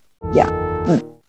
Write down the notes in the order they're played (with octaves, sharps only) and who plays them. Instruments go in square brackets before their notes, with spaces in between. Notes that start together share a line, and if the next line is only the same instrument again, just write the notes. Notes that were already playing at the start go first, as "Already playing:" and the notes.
[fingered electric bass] F#1 E2 [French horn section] A#2 D#3 [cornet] A4